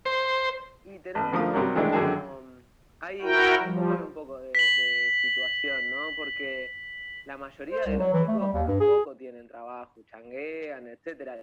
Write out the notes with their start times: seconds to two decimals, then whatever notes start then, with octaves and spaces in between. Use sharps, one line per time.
0.05 C5
1.15 A1
1.33 D3 F3 A3 A#4 D#6
1.53 C3 F#3 G3 A#4
1.75 D#3 E3 G#3 A3 D4 E4
1.92 F#2 D3 D#3 F#3 G#4 A5
3.22 E4 F#4 A#4 G5
3.63 F3 G3
4.55 B6 F#7
7.70 C5
7.86 C2
7.98 F#3
8.13 E3
8.28 A3
8.39 G3
8.53 D#2
8.68 G2
8.80 G#4